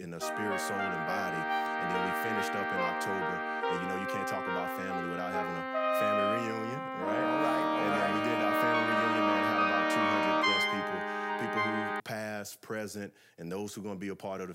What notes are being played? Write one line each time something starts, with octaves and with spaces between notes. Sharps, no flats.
A#3 D#4 G4 D#5
C#5
F5
C#5
G5
A#4
A#4
C5
A#4
C4 G4 A#4
C5
A#4
G4
G#4
D#5
G3 A#3 D#4
F5
C#6
D#6
C#6
D#6
C#6
G#3 D#4 G4 C6
A#5
C6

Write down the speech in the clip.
in a spirit, soul, and body. And then we finished up in October. And you know, you can't talk about family without having a family reunion, right? All right, all and right. then we did our family reunion, man, had about 200 plus people, people who past, present, and those who are going to be a part of the